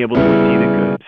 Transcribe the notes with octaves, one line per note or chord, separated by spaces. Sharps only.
C#3 G3 B3 E4